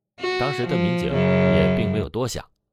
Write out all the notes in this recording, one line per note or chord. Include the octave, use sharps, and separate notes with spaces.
F#4
F3
F#2 C#3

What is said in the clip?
当时的民警也并没有多想，